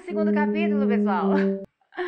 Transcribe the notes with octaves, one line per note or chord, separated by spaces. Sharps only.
G#3
G#3
G3